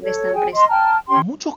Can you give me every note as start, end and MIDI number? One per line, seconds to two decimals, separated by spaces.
0.01 0.31 69
0.01 0.31 73
0.33 0.46 68
0.33 0.46 79
0.33 0.46 80
0.51 0.64 75
0.51 0.64 84
0.69 0.95 79
0.69 0.95 81
0.69 0.95 82
0.69 0.95 89
1.08 1.18 61
1.08 1.18 67
1.08 1.18 79
1.08 1.18 84